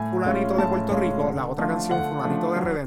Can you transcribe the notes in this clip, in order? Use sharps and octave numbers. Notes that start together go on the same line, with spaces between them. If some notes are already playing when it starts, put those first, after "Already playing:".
Already playing: A2 G#5
G#3 C#4 F4
A2 A5
G#3 C#4 F4
D3
F3 A3 D4 F4
D3 F#5
F3 A3 D4 F4
F#3